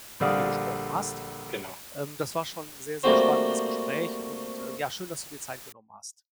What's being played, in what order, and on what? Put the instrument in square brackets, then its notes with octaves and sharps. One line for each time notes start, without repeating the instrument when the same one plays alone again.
[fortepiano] A#1 D3 G3 D5 F5 D#6
[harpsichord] G3 A3 A#3 C4 F#4 C5